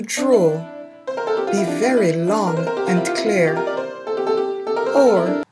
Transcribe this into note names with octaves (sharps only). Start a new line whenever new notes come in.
D4
E4
C5
A#4
A4
G4
F4
E4
D4
E4
E4
D4
E4
A#4
C5
A#4
G4
F4
E4
F4
E4
F4
F4
G4
A#4
D5
C5
A4
G4
A4
G4
A4
A#4
C5
A#4
A4
E4
D4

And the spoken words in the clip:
draw be very long and clear, or